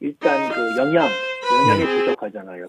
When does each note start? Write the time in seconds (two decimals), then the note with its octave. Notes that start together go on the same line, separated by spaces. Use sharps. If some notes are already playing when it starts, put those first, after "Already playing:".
0.22 D#4
0.53 F5
0.99 C5
1.43 B4 B5
1.81 C4 G#4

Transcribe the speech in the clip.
일단 그 영양 영양이 네. 부족하잖아요.